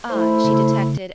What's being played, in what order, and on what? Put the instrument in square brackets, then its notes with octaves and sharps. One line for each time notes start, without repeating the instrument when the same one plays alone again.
[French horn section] A3 [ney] E4 [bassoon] C5
[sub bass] C#3